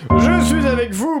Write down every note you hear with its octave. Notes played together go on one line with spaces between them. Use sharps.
D#2 D#5 C6